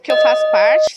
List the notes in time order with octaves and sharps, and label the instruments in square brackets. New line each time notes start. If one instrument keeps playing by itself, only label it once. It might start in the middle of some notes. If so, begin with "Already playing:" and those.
[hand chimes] D#5